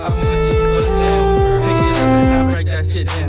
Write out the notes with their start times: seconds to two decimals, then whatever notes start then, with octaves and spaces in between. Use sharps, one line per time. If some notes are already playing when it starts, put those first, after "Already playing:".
0.12 A4
0.87 G4
1.62 E4
1.99 C4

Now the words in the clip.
I wanna see you bust down. Pick it up, now break that shit down.